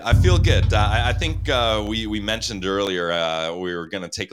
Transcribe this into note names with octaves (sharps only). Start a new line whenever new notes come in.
A1 F2 G#2 C3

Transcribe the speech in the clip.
I feel good. Uh, I, I think uh, we we mentioned earlier uh, we were going to take